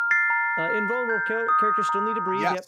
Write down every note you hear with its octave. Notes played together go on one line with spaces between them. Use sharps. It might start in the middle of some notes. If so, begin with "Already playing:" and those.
Already playing: A#5 F6
A6 C7
A#5
F6
G6
D#6
A#5
A#5